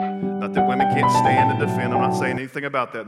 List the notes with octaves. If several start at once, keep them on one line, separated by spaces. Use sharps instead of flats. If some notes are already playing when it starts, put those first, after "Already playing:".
Already playing: G3 F#5
G3
G3 F#5
G5
B2
B5
A5
A2 G5
A5
F#3
F#3 G5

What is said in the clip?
Not that women can't stand and defend. I'm not saying anything about that.